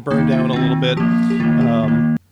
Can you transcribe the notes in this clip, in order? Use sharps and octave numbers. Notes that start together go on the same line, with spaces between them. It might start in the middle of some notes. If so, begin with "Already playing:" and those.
D#3 A#3 D#4
F4
D#3 C4 F4
F3 A#3 G4
G4
D#3 A#3 F4
G4
D#3 A#3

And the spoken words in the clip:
burn down a little bit, um,